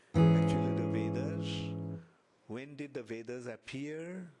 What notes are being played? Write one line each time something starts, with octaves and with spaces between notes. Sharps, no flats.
G#2 E3 C#4 G#4